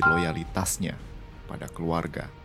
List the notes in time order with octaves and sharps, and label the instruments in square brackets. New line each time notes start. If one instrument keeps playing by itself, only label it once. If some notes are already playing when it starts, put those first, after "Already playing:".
[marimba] G5 C6 F6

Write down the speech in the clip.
loyalitasnya pada keluarga